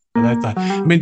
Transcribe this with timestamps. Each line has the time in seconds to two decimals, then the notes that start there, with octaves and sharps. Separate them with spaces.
0.15 A#3
0.57 F#3
0.70 G3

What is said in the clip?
I like that. I mean,